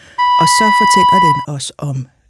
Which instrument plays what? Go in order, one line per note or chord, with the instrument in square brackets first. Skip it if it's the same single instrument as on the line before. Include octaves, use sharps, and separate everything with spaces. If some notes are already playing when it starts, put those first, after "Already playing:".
[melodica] B5